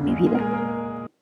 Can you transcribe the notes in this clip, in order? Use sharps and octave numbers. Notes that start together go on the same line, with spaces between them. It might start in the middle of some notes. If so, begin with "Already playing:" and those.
Already playing: E2 G#2 C#3
G#3
A#2 G#3 G#4
A#4
G#3 G#4
A#3 A#4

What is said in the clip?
mi vida?